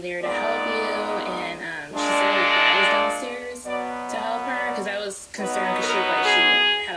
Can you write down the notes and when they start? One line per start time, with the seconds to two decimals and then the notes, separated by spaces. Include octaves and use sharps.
0.22 A#2 G#3 B3 D#4 D5
1.94 A#2 G#3 D4
2.81 D5
3.66 B2 F#3 B3 D5
4.09 D#5
4.53 D5
5.38 B2 F#3 B3 D#4 B4
5.81 A#4
6.24 G#4